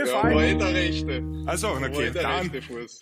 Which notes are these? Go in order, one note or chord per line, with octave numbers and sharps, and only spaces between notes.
D#2 D#3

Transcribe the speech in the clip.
ja, fallen. War eh der rechte. Also, okay, dann, rechte Fuß.